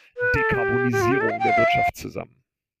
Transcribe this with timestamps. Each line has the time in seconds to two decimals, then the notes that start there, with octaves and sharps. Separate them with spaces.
0.17 B4
0.35 A4
0.54 G4
0.92 G4
1.02 F4
1.12 G4
1.21 A4
1.30 F5
1.39 G5
1.48 F5
1.58 E5
1.68 F5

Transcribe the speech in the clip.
Dekarbonisierung der Wirtschaft zusammen.